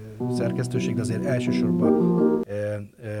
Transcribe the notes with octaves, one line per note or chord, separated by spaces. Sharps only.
B2
F#3 B3 E4
B2
F#3 B3 E4
B2
F#3 B3 E4
B2
F#3 B3 E4
F3
A#3 D#4 G4
F3
A#3 D#4 G4